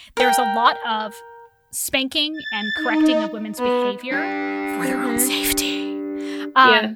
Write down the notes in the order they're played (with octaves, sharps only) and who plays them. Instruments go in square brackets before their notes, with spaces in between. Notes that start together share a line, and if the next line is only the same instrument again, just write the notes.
[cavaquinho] A#4 G5
[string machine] A6
D#4
[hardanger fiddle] B3
[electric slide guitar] D4 G4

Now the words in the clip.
There's a lot of spanking and correcting of women's behavior for their own Mhm. safety. Um, Yeah.